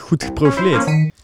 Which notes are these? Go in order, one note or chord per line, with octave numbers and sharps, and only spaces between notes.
C2
C#4
E4 C5
F3 A#3 C#4
D#3 B6 C#7 D#7